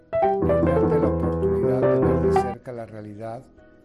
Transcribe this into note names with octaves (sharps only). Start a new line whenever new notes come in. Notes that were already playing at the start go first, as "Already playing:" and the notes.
E5
G3 G5
E2
D5
E2 C5
A4
E2
A4
E2 C5
E2
G3
C3
C3 D5
E2
C5
G3
G4